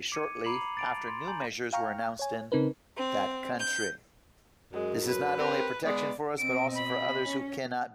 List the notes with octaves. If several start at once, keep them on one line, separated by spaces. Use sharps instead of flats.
D6 G#6 C#7 D#7
A#5 B5 D6 C7 F7 F#7
A6 D7 F7
C6
G#5 A#5 G6 F#7
F5 G5 A#5 C#6 F6
C#5 G#5
C#3 C4 D#4 A#4 B4
C4
G6
F#2 G#3
B4
C4 G4 A#4
G#3 B3 D5
B2 C4 D#5 D7
B5
C#4